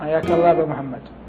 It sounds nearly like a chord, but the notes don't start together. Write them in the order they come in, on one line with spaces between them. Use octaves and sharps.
G#3 F4 D4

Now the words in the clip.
حياك الله أبو محمد.